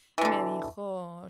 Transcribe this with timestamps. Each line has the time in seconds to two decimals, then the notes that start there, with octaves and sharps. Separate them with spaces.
0.18 E3
0.21 B2
0.25 D3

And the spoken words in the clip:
me dijo,